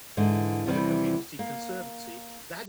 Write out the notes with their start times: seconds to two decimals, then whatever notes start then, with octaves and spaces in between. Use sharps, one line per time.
0.17 G#2 D3 E3
0.66 E2 C3 E3 G3
1.39 A#3